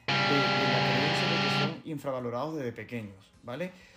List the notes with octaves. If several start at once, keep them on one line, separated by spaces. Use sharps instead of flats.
C#3 G3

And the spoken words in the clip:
de, la creencia de que son infravalorados desde pequeños, ¿vale?